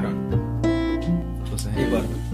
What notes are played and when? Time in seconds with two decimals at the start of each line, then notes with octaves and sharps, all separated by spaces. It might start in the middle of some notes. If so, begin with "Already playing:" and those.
0.64 E4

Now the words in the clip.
Pero cosas no importa.